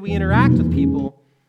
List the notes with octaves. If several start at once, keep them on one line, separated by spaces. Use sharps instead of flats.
E2
B2 F#3 A#3 D#4
E2
C#3 G#3 C#4